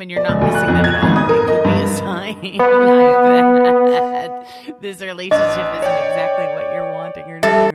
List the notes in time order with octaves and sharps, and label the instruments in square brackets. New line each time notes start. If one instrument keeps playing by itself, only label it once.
[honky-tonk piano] D5
C#2
D2
F#6
F2
G#6
G#1
D#6
A#4
D#5
G2
[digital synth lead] B3
[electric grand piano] A1 D4 [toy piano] D#5
[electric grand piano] C#5 D5 G5
[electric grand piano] G3 [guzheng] A4 [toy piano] E5